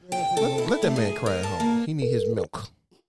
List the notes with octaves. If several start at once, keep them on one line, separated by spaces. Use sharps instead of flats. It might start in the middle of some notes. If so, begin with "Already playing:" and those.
G5
A4
E4
A3
G#4
A#4
A5
A#3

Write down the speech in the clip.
yeah, pretty Let, much. let that man cry at home. He need his milk.